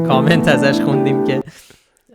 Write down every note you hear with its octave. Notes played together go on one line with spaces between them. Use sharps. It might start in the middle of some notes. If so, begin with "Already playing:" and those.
Already playing: E3
A3
B3
D4
E4
G4
G4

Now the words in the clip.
کامنت ازش خوندیم که